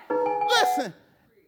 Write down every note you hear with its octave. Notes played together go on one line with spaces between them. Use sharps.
D#4 G#4 B4 A#5
G#5
G#5
F#5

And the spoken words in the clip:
Listen,